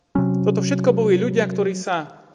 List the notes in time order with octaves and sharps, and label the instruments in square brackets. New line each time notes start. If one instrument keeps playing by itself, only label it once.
[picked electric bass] C3 C#4 [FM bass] F#3